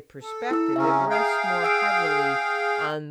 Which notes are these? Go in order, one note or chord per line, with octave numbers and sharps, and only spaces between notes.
A4
E4 E6
C#3 C4 C#4 E5 A#5
G#4 F5 G5
F#5 E6 D7